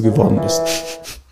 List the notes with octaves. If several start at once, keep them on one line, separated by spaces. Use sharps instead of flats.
C#3
D3
F3
A#2
E3